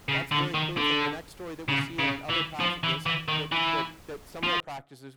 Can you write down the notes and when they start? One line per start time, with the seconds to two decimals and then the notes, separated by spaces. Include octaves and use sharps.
0.09 C#3
0.31 D3
0.54 D#3
0.77 D3
1.68 C#3
1.99 C#3
2.30 E3
2.60 F3
2.83 E3
3.06 E3
3.28 D#3
3.52 E3
4.43 F3